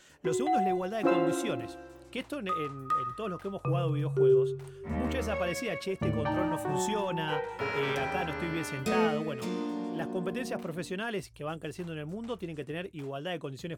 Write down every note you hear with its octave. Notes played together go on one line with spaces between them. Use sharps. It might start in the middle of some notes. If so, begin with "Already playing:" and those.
F#4
F#5
C#4 E4 F4 C5 F5 E6
D#6
D#6
C#3
G4
D#2
C#5
D#2 A2 D5
D#4 D5 G5 A5 A#5
F#3 F#4 A5
A#4 B4 G5
F1 C#3 G#4 A#4
G4
D#2 G5
D4
A3 B3 D#5
F3 F#3 A#3 D4 F4 F#4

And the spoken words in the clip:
Lo segundo es la igualdad de condiciones. Que esto en, todos los que hemos jugado videojuegos, muchas veces aparecía, che, este control no funciona, eh, acá no estoy bien sentado. Bueno, las competencias profesionales que van creciendo en el mundo tienen que tener igualdad de condiciones